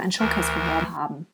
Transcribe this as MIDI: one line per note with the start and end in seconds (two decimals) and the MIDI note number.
0.19 0.82 38
0.19 0.82 52
0.19 0.82 70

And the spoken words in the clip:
ein Showcase beworben haben?